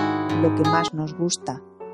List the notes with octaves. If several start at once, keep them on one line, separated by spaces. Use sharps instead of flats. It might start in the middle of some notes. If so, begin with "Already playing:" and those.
Already playing: G#2 D#3 G#3 E4 F#4
G#2
G#4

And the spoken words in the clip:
lo que más nos gusta,